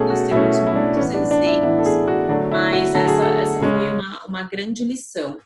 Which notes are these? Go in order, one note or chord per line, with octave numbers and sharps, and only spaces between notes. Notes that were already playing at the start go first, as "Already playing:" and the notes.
Already playing: B2 A3 C#4 G#4 A4
F#4
B2 A3 C#4 E4
E4
E4
D4
A2 E3 B3 C#4
D4
D4
E4
A2 E3 B3 E4
A4
G#4
F#4
D3 F#3 A3 D4
E4
F#4
D3 F#3 A3 A4
G#4
A4
C#3 G#3 C#4